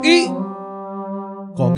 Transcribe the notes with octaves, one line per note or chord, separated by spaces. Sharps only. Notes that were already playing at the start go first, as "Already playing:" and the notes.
Already playing: C4
F#3
G3
F3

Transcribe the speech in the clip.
y con